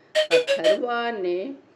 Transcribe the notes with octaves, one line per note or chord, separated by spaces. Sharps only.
D#5
B4
C#5
D#5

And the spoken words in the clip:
अथर्वा ने